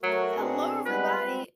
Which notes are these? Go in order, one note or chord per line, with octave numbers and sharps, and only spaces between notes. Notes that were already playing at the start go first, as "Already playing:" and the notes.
F#3 A3 F#4 A#4
B2 C4 D4 G#4
G3 G#3 B3 B4
C4